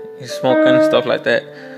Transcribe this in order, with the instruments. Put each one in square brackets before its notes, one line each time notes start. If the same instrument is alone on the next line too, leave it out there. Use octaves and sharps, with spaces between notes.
[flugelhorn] D#4